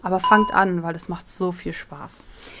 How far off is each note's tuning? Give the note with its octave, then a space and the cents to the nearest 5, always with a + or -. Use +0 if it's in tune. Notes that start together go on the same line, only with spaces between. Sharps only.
B5 +25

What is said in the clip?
Aber fangt an, weil es macht so viel Spaß.